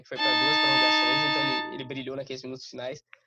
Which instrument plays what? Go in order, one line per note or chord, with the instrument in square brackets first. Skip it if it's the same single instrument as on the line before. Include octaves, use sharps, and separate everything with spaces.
[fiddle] D#4 A5